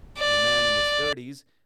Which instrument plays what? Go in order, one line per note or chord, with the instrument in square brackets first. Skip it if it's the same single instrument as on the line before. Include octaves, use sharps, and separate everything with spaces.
[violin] D5